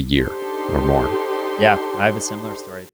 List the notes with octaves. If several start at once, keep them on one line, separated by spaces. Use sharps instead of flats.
D4 D#4 G4 A4 C5 C6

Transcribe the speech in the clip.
year or more. Yeah, I have a similar story